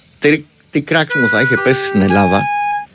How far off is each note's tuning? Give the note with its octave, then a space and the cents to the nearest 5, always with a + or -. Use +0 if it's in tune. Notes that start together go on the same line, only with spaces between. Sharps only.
B4 -15
G4 +0
G#5 -15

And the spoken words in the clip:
τι, τι κράξιμο θα είχε πέσει στην Ελλάδα